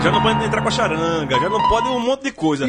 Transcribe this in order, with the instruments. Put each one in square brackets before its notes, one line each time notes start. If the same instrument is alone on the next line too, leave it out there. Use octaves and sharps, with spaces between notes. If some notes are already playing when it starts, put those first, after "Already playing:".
Already playing: [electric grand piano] D2 C#3 F3 B5
A#5
B5
A#5
B5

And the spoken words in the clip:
Já não pode entrar com a charanga, já não pode um monte de coisa.